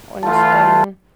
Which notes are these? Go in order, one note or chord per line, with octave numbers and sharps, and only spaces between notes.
E3 F#3 A3 F4 A5